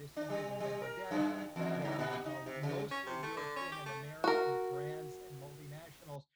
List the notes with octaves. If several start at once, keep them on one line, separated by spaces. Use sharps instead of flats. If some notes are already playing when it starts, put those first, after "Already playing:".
D4
G3
G3
A#4
F#2
E2
G2
A#2
D#4
C3
C#3
C#4
C3
A3
D3
C#4
G4
A3
F#4 A#4